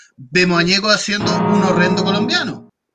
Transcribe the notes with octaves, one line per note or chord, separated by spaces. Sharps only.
A#2 D#3 F3 F#3 G#3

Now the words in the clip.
Vemos a Añego haciendo un horrendo colombiano.